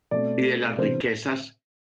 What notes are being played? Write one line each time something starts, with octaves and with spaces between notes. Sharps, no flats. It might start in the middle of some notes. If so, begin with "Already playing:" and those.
B2 A3 C4 D5
C3 E3 B3 D4 C5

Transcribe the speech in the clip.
y de las riquezas